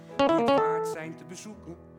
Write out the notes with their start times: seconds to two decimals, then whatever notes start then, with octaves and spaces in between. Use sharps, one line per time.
0.19 C#4
0.29 E4
0.39 A#3
0.48 C#4
0.58 A4